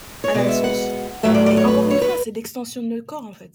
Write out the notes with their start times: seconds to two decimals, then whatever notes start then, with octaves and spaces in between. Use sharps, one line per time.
0.24 C#5
0.34 B2 G#3 B3 D5
0.49 E5
0.64 F#5
1.23 A2 F#3 A3 E5
1.34 D5
1.46 D5
1.57 C#5
1.68 B4
1.90 C#5
2.02 B4